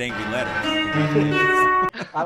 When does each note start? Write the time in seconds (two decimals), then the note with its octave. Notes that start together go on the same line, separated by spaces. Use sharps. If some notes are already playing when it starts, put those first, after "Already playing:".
0.09 G#2
0.45 G#2
0.63 D#4
0.93 D3
1.31 F#4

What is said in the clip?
angry letters. Congratulations. I,